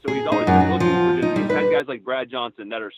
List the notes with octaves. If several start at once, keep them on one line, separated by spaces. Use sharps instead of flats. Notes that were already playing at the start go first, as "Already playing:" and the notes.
G#4
D#4
F#2
F#4
F3
D#4
G3
B4